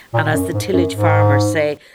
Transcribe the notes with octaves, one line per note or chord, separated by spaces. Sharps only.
A#2
F#2
G#2
F#2
G#2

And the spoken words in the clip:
And as the tillage farmers say,